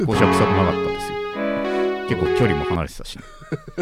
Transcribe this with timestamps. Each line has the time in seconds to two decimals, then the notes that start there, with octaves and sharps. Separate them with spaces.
0.12 F#2 C#3 F#3 A3 G#4
0.23 G#4
0.33 A4
0.73 G#4
0.88 G#4
1.34 G#3 C#4 E4 B4 D5
1.64 F#4
2.25 G#4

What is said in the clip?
講習は臭くなかったですよ結構距離も離れてたしね、